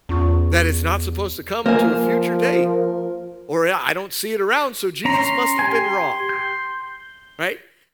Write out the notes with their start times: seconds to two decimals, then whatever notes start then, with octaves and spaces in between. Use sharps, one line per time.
0.09 E2 C#4 F4 C#6
1.66 F3 A#3 A#4 C5 G#5
5.05 C#4 A#5 C6
5.59 G4 G5 G#5
6.29 G6